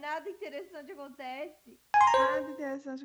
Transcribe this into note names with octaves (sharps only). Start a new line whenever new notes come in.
G#5
C6
A#5
C5